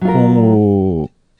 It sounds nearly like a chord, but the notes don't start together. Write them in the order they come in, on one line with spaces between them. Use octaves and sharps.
F#3 F4 A#4